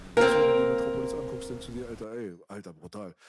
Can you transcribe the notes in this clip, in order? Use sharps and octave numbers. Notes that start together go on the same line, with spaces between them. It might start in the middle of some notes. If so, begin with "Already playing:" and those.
A#3 C4 A#4